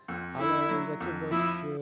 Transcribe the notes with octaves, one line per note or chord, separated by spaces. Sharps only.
F2
D3 E4
F#3
F2
F3 E4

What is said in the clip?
ale jakiegoś